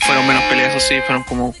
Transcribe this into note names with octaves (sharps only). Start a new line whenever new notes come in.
C5 G#5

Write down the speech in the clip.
fueron menos peleas, eso sí, fueron como,